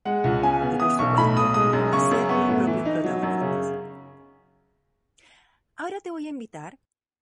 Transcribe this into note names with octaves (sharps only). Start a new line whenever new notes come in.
G#3 F#5
C#2
C#3 G#5
B3
E3 D#6
B1 C#6
A2 B5
B1 D#6
G#3 D#6
F#2
C#3 C#6
F#2
B3 C#6
A2
E3
D#4
F#3
F#2
C#3